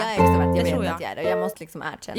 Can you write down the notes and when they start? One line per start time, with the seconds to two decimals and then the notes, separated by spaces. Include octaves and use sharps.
0.17 F2 A4 C5 A5
1.24 A4 D#5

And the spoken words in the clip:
jag är extrovert, jag Det tror vet att jag är det jag måste liksom erkänna